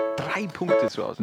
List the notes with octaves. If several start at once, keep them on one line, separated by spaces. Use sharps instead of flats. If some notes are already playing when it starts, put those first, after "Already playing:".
Already playing: E4 A4 C#5
E4 A4 C#5